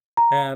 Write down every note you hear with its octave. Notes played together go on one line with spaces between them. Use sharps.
A#5